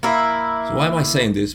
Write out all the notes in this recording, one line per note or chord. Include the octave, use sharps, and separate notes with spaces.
A#3 E4